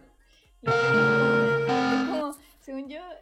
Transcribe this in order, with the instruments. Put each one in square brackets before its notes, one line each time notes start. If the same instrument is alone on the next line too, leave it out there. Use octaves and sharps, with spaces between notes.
[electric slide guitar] C3 F5 [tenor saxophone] A#4
[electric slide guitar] C#3 A3
C4 F#5